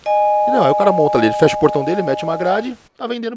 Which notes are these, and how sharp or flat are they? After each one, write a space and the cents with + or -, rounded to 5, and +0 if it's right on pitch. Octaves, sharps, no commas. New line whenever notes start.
D#5 -25 G#5 +0